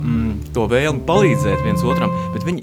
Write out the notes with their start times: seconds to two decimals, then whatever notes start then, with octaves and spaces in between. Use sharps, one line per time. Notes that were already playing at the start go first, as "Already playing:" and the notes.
Already playing: D2 D3
0.15 D2
0.40 C2
0.65 C3
0.90 C3
1.15 D3 C5
1.40 D#2
1.52 C5
1.66 F3
1.90 F3 C5
2.16 G2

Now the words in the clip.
mm, to vēlmi palīdzēt viens otram, bet viņi